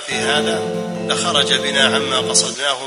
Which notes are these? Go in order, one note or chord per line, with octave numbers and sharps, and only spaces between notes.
A2 F#4
F4
A2 D4 F#4
F3
F3
A2
A2
F3
F3
A2
A2
F3